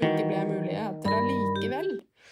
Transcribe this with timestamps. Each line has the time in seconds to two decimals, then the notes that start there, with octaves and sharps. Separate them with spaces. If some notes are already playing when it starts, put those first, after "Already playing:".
0.02 D#3 E3 F#4
1.05 G2 A#4 B5
1.56 G4